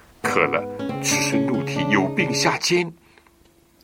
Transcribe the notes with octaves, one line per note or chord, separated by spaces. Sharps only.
G#2 B3
C#4
C#3 C4
D4
C#4
C#3 C#4
D4
D#4
C#3 D4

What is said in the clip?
渴了、赤身露体、有病下监，